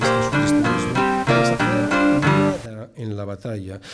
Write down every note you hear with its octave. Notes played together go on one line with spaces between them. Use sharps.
A#2 A#3 G4 C5
D3 G3 D4
G2 F3 A#3
G3 C4 G4
C3 A#3 F4 D5
A#2 G3 D4 G4
G3 D4 F4 C5
G2 D3 G3